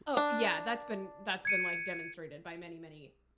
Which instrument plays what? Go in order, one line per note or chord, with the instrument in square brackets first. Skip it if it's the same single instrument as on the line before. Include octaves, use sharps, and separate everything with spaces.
[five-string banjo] D4
[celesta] G#6 C#7 D#7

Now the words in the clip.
Oh yeah, that's been that's been like demonstrated by many many